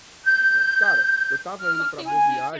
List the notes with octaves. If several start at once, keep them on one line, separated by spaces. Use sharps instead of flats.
G6
F6
G#5